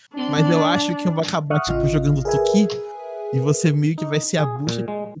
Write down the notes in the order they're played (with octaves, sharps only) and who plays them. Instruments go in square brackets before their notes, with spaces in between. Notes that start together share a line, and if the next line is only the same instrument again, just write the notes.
[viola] D4
[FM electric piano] E5 F#5 C#6 D#6 F6 F#6
A1 C#3 F4 D#5 F5 F6
G#4 A#4 B4 E5 G#5
[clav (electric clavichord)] D#4
G#4
A#2
G#3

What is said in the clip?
Mas eu Uhum. acho que eu vou acabar, tipo, jogando Tuki e você meio que vai ser a bucha que tem